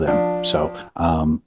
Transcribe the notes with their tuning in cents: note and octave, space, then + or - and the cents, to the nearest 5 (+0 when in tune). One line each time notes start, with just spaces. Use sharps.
F3 +25 D4 +0